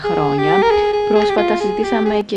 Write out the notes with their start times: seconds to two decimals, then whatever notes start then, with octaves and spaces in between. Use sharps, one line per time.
0.04 G#4
0.38 G4
0.62 A#4
0.71 G#4
0.93 G#4
1.15 G#4
1.29 G4
1.38 F4
1.60 G#4
1.83 G4
2.05 G#4